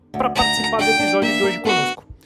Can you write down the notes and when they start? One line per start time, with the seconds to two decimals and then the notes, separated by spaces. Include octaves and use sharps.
0.14 D2
0.35 D2 A#5
0.57 D2
0.79 D4 G5
0.99 D4
1.22 A#3 E5
1.43 A#4
1.65 B3 F#4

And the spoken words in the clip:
para participar do episódio de hoje conosco.